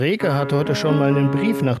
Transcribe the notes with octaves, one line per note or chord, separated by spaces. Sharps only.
C#3
C#3
G#3
C#4
C#3
C#3